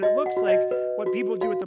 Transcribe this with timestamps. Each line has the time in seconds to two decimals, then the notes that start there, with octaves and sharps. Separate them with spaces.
0.02 F#4 D#5
0.26 F#5
0.37 F#4
0.48 D#5
0.71 B4
1.06 F#4
1.41 F#4 F5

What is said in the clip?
it looks like, what people do with the